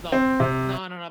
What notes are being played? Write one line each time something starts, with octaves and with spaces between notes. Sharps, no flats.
C4
C3